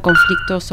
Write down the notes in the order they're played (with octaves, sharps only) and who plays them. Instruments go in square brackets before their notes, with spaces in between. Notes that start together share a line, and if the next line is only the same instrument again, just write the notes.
[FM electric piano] F#6
F6